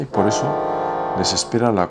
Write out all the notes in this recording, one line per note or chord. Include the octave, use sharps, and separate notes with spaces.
G#2 D3 D#3 F3 A3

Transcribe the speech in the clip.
y por eso les espera la